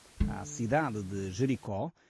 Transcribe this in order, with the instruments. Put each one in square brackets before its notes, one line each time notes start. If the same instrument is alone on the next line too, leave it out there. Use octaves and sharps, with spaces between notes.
[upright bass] D3